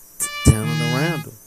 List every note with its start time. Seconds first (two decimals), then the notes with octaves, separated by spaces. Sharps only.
0.22 D5
0.63 D#3 G#4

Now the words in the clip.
talent around him.